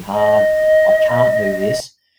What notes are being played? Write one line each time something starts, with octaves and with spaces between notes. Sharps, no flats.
D#5